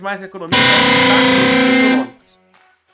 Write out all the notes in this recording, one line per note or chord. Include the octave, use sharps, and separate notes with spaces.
C4 B4